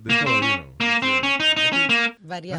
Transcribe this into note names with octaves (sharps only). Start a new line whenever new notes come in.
A#3
C4
C#4
A#3
C4
C#4
D#4
D#4
C#4
A#3